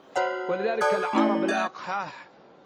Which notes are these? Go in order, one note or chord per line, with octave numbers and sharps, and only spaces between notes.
F#4 C5 C#5 F#5
A4 D5 A5 D#6 F#6 G#6
A3 C#4 E4 D5
E5 G#6